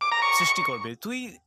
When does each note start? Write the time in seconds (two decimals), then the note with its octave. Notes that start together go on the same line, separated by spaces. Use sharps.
0.01 D6
0.12 A#5
0.22 C#6